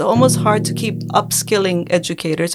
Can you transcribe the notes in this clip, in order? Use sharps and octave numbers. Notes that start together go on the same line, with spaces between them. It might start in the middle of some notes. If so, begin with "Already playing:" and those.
A#2 D#3 F#3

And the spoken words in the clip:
almost hard to keep upskilling educators